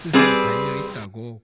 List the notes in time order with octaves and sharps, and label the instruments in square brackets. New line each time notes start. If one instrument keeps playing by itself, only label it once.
[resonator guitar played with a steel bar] G3 C4 G#4 B4 D5